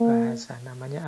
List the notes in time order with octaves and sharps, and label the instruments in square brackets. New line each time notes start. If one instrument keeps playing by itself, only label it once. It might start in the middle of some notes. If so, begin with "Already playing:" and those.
Already playing: [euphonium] A#3